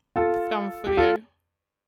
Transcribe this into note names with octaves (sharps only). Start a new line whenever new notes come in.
F4 A4
G4
F4 A4